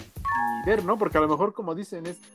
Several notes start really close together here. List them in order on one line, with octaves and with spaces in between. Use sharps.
C#6 A6 A#5 G#6 G#5